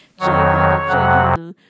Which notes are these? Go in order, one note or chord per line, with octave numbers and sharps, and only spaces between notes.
F2 D#3 F#3 C#5
F2 C3 F#3 F#5